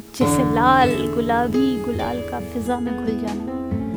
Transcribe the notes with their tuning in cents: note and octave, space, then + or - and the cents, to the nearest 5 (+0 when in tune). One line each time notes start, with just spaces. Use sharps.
D3 -10
E5 +0
D5 -20